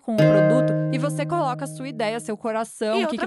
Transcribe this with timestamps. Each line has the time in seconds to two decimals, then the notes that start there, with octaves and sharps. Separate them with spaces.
0.18 D#3 C5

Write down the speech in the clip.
com o produto e você coloca a sua ideia, seu coração, e o que, que